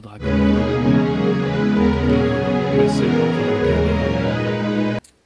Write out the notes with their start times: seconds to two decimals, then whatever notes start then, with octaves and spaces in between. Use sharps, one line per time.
0.18 D#2 C#3 G#3 C#4 B4
0.49 B2 A#3 D#4 G#4
0.79 E2 C#3 G#3 C#4 G#4
1.11 C#3 F#3 A#3 G#4
1.42 E2 C#3 E3 G#3 B4
1.73 D#2 C#3 G#3 B3 A#4
2.04 A#2 F#3 C#4 G#4
2.35 C#3 F#3 B3
2.66 E2 C#3 G#3 C#4
2.97 F#2 E3 B3 A#4
3.28 G#2 F#3 B3 G#4
3.59 D#2 C#3 E3 G#3 A#4
3.90 A#2 F#3 A#3 C#4
4.21 A#2 G#3 D#4 B4